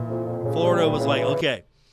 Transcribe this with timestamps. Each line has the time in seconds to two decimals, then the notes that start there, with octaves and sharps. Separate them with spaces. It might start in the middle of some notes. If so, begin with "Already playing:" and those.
Already playing: A#2 E3
0.08 F2
0.26 F2
0.44 A#2 C#3
0.62 G3
0.81 E3
0.98 C#3
1.16 E3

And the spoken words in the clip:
Florida was like, okay,